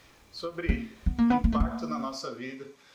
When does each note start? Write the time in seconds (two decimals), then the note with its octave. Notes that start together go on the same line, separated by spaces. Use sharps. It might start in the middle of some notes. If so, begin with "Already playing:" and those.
0.69 A#3
1.06 B3
1.18 A#3
1.30 B3
1.44 A#3
1.52 A3
1.60 A#3